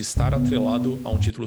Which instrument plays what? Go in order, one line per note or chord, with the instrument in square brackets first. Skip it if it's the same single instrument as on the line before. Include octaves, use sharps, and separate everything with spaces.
[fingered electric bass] C2 G#2 C#3
B3
F2 G#2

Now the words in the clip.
estar atrelado a um título